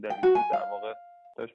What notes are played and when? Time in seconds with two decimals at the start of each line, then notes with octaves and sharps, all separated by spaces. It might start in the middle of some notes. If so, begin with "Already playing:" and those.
0.10 G5
0.23 F#4
0.35 G#5
0.53 F5